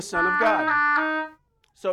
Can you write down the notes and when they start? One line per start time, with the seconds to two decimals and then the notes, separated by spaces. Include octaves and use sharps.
0.14 D4
0.42 D#4
0.58 D#4
0.69 D4
0.97 D#4